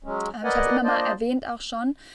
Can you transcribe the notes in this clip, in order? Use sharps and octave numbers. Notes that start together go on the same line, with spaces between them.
F#3 G#3 C#4
A#4 B4 D5 D#5 F#5 G#5
A#3 D4 F4 C5 D5 D#5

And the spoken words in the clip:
Ähm, ich habe es immer mal erwähnt auch schon,